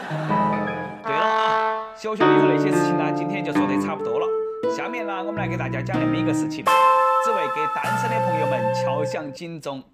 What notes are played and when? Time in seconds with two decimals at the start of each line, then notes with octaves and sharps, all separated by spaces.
0.10 D#3
0.28 F1 G#3 A4 B5 D#6 E6
0.52 D#6 A6 C#7 D7
0.67 G#6 D7 D#7
1.05 A3
2.20 D3 D#4 F#4
2.72 F3
3.55 G2
3.98 A4
4.63 E4 B4
5.37 B1
5.94 D#3 C4 D#4
6.67 C5 A5 E6
7.84 B1 A5
8.09 C5